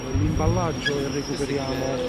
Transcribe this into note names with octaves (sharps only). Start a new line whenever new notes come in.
G2
F#2
F#2
A2
B2